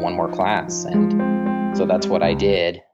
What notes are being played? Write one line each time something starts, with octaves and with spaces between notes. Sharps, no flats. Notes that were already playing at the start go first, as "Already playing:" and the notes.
Already playing: D#4
F3
F3
F3
F3 G#3
C4
C4
G3
G3
C#2